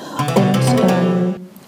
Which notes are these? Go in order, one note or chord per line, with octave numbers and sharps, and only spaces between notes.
D3
E3
B2 D3
C3 E3
B3
A3
E3 G3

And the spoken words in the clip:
Und ähm,